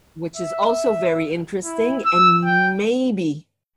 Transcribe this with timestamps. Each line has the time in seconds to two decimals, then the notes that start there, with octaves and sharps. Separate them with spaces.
0.36 E5
1.64 E4
2.05 E6
2.44 G5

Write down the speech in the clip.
Which is also very interesting, and maybe,